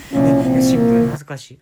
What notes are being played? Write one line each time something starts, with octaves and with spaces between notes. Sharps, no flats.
C2 A#2 F3 C#4
C4
A#3